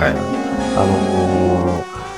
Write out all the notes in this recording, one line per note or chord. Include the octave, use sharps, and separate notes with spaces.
G#3 C4
A#3 C#4
C#4
G#3 C4
C4
G3 A#3
G#3
G3 A#3
D#4
C#4 F4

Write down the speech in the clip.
えーあのー